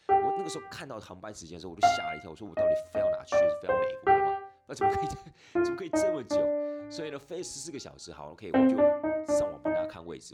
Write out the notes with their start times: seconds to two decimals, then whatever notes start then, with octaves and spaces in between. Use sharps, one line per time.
0.09 G4
1.83 F5
2.57 D#5
2.95 D#5
3.32 D5
3.69 C5
4.07 G4
4.81 G4
5.55 F4
5.93 D#4
6.31 D4
8.54 C4
8.78 D4
9.03 D#4
9.28 D4
9.65 D#4